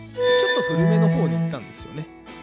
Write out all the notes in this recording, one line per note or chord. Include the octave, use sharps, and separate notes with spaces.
B4 A6
E3